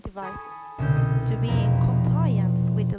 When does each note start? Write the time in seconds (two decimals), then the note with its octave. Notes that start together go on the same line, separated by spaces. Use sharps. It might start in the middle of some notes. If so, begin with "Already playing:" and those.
0.22 A4 G#5 A5 B5 C#6 D#6
0.78 C2 B2 D3 C#4 G6
0.95 A4 D#5
1.48 F1 E2 B2 F3 A#4 B4